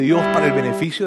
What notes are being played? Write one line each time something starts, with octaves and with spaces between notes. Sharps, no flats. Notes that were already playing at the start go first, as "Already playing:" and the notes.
G3 E4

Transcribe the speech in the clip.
Dios para el beneficio